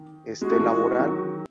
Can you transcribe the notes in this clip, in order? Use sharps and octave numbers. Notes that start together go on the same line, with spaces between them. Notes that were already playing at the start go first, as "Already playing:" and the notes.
Already playing: D#3
G#3 F#4
A3
E3 G#3
D#3 F#3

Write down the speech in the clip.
este, laboral,